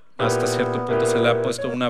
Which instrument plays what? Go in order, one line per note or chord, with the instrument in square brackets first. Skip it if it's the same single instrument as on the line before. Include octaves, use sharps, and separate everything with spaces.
[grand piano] A#2 A#3 E4 G4 B4 [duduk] B3
[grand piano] A#2 A#3 E4 G4 B4
[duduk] A#3 [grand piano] C#5